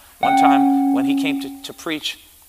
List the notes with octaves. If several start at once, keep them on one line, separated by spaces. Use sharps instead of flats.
C#4 F#5 G5